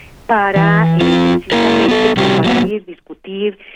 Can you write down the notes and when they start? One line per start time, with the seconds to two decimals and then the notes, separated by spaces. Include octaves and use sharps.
0.56 E3
1.01 F3 C4 F4
1.52 A#3 E4 A#4
1.88 B3 A4
2.17 C3 G3 C4 C#4 F#4 G4
2.45 F#3 A#3 B3